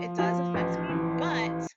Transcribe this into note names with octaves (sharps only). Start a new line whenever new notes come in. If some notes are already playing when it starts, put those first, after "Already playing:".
Already playing: F3
F3
A1
E3